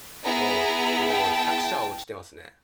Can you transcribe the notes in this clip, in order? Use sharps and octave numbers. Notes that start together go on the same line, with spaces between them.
B3 E4 G#4 G#5 A#5
G5 A5